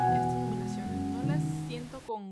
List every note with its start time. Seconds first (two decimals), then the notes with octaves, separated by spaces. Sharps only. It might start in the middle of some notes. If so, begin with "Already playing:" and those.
Already playing: B2 F#5 G#5
0.08 E2
0.47 G#3
0.86 F#2
1.23 D#3